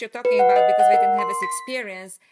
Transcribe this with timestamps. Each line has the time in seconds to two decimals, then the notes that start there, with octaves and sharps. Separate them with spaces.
0.25 B4
0.39 F#5
0.56 D#5
0.80 F#5
0.94 A#4
1.19 C6
1.43 B6